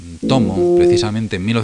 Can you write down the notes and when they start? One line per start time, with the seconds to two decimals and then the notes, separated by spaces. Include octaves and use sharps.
0.23 A1
0.57 F3